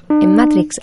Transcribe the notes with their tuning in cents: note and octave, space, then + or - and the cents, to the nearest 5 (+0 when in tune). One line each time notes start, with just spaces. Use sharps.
D4 +45